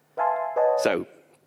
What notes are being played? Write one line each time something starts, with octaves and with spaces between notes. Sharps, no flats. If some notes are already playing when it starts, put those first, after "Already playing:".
B4 E5 F5 G#5 A5 C6
B4 C#5 D#5 F#5 G#5 A5